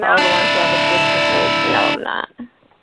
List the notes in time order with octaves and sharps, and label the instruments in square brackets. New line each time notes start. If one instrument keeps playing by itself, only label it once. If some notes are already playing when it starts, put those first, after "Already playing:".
[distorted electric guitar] D4 E4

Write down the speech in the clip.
to all the ones who have a distance relation. No, I'm not.